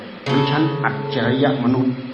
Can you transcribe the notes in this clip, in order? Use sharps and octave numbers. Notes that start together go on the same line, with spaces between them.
C#3 A4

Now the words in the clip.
หรือชั้นอัจฉริยะมนุษย์